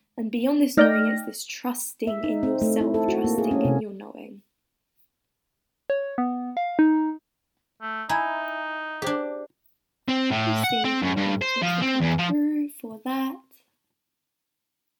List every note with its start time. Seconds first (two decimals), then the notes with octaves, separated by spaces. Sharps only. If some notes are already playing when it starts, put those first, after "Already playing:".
0.77 A3 D#4 D5 G5 F6 A#6
2.07 E5
2.24 D#4
2.43 C4
2.62 A3
2.81 E4
2.94 A4
3.08 F#4
3.24 A#3
3.38 G#4
3.51 C#4
3.65 C3
5.90 C#5
6.18 B3
6.57 F5
6.79 D#4
7.82 A3
8.09 D#4 E4 G#5 A#5
9.02 D4 G4 G#4 C5
10.08 C4
10.31 A2
10.64 F#5
10.85 C4
11.02 F#2
11.17 G2
11.42 C5
11.62 F3
11.81 C4
12.00 E2
12.18 F3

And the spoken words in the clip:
and beyond this knowing, it's this trusting in yourself, trusting in your knowing. Just seeing if anything else wants to come through for that.